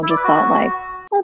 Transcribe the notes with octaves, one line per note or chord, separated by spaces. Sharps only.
E4
D5
B4
F#4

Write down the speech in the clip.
and just thought like, "Oh,